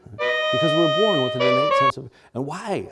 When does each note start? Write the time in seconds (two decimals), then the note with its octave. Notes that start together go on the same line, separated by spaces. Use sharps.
0.21 B4 D#5
1.40 B4 D5
1.71 C#5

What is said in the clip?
Because we're born with an innate sense of, and why?